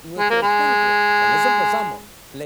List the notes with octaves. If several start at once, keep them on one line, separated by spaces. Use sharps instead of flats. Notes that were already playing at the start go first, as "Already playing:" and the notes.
G#3
A#3
G#3